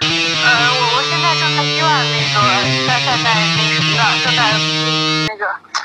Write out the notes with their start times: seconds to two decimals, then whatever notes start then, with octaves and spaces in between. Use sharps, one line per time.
0.02 D#3
0.10 E3
0.35 D#3
0.57 D3
2.19 C#3
2.42 B2
2.64 C3
2.89 C#3
3.11 D#3
3.25 D#3
3.35 E3
3.57 D#3
3.81 D#3
3.94 D3
4.04 D#3
4.27 D#3
4.39 D3
4.52 D#3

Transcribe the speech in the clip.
呃，我我现在正在医院，那个在在那那什么呢？正在嗯那个。